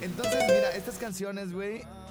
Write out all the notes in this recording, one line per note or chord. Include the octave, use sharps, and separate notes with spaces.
E5
B4
F#5
C5